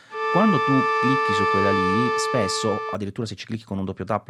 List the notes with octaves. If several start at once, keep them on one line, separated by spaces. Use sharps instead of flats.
A4 D6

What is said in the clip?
Quando tu clicchi su quella lì, spesso, addirittura se ci clicchi con un doppio tap